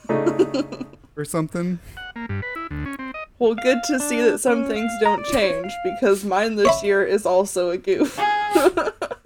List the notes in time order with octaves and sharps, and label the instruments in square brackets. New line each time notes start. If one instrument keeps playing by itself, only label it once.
[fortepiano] C#3 A3 D4 D#4
[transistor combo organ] F#5
A#3
G2
B4
E4
D2
C#4
C4
D#5
[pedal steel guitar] F5
D4
C#4
F5
A#5
D5
C#5
F5
[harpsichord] C#5 E5 B5
[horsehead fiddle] G#4